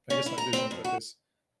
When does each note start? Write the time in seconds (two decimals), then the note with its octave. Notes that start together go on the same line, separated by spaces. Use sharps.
0.10 C#4
0.26 E4
0.38 A#5
0.53 C4
0.71 F2
0.84 F#4